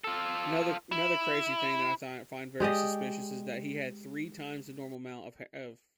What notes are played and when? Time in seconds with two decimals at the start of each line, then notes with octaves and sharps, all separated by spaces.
0.04 F4 A4
0.92 E4
2.60 G#3 G4 D5 D#5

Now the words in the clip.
Another another crazy thing that I find very suspicious is that he had three times the normal amount of of